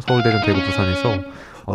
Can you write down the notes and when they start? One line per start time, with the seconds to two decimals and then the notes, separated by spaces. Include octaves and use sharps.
0.09 F#5
0.20 F5
0.32 F5
0.43 D#4
0.55 C#4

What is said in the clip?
서울, 대전, 대구, 부산에서 어,